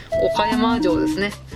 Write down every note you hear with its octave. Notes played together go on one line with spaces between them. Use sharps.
E5
A#5
B3
D#4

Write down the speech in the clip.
岡山城ですね。